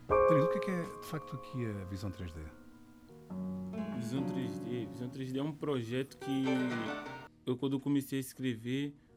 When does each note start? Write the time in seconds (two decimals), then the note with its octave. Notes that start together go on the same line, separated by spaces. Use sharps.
0.10 G#4 C5 C#6 D6
3.30 F#2
3.73 G#3 A3
4.16 C#3 F3 F#3 D4
6.21 G4
6.44 G3 C4 G4 A4 D5
6.55 F#3 G#3
6.69 B2 D3 D#3 F#3 G#3 B3
6.86 A3 D4 F#5
7.06 C3 A#4